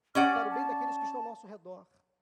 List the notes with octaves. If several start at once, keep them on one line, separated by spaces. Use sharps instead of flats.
C#4 D5 F#5 F6
A5